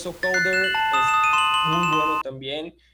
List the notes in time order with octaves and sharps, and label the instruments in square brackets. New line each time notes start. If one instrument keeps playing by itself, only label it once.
[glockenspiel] A6
F#6 C7
F#6 E7
F#7
A5
D#6 E7
E7
D#6
D#7
C6 E7
F#7
C6 F#7
C6
E7
C6